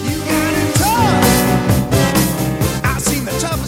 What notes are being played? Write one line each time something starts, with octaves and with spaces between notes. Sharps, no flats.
D4 D#4
D3 F#3 B3
C#3 F3 C#4
D#3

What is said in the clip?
På